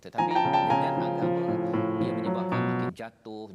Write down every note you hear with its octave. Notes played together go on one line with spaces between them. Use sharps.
F3 G#5 A#5
A#5
G5 A5
C#3
G5 A5
C#3 G#5 A#5
F3
F3
A2
A2
F3
F#3
B2